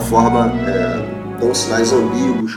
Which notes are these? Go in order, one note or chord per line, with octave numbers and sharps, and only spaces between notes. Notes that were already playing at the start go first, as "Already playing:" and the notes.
Already playing: B1 B2 A#3
F#5
E5
G#1 G#2 F#3 C#4
A#4
B4